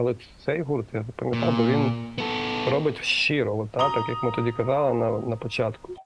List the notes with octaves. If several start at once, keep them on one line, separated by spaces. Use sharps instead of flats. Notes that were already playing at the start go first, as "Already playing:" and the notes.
A#2
B3 A4
A#5 D#6 G7